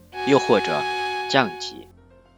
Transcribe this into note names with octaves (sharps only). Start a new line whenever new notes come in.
F#4 G#5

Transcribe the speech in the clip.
又或者降级。